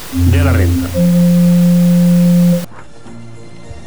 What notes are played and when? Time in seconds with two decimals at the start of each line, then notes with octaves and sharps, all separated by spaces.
0.14 F2
0.96 F3